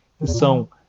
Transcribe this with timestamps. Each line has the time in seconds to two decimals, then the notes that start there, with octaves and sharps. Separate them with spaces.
0.21 D#3
0.27 E2
0.34 A#2
0.40 E3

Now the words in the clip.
que são